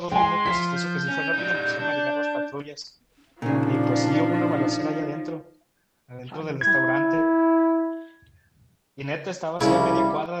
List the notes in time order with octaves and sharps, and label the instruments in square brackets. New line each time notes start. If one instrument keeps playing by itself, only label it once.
[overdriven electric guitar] G#3 [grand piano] G5 G#5 [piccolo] C6
[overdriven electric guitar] F3 [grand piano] B6
[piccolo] G6
[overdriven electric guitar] C#4
G3 D#4
D4
[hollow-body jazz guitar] A#2 C#3 [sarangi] F3 [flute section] D4 [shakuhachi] D#4
[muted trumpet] E4 [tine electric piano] G#6
[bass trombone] C2 [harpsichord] C#3 [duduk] G3 [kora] E4